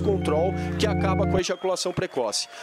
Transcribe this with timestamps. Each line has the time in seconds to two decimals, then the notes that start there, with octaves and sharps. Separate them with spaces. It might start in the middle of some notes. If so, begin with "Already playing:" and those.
Already playing: F2 D3 F3
0.22 F#5
0.90 F#5
0.99 G5
1.09 F#5
1.24 F5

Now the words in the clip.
Control que acaba com a ejaculação precoce.